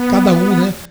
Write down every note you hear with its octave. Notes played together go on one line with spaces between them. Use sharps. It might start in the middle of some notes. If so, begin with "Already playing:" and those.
Already playing: B3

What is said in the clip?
Cada um, né,